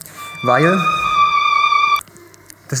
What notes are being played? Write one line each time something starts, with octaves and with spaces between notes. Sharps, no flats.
D6
D#6
D6